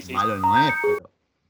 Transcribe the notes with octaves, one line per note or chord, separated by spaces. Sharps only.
D#6
A#5
G6
C#7
G#4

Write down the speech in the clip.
sí, sí. malo no es, pero.